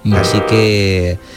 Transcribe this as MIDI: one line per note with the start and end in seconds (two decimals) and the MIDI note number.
0.12 0.63 53
0.12 0.63 54
0.12 0.63 58
0.12 0.63 59
0.12 0.63 63
0.12 0.63 67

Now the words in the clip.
Mm. Así que